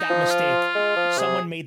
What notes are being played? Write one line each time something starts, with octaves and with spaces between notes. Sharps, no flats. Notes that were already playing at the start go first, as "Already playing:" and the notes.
Already playing: D#4
F3
F4
G#3
F3
C3 G#4